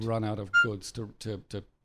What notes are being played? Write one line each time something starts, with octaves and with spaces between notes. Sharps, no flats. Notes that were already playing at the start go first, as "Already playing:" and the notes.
F6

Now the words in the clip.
they've run out of goods to, to, to